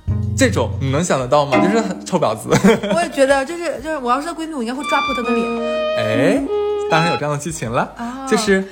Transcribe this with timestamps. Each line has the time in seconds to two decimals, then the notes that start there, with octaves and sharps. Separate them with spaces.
0.08 F#2 A#2 G#3
1.52 G#3 D4 D#4 F#4 D#5 G5
4.82 D6
5.23 A#3 D#6
5.60 D#5
6.14 C#4
6.49 G#4
6.90 G#5 E6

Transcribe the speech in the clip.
这种你能想得到吗？就是很臭婊子，我也觉得，就是就是，我要是她闺蜜，我应该会抓破她的脸。哎，当然有这样的剧情了，啊就是。